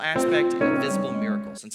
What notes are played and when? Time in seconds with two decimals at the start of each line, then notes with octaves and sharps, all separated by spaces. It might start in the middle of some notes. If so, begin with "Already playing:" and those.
0.15 C4 F4
0.60 C#4 D#4
0.75 C4
0.90 G3
1.06 G#3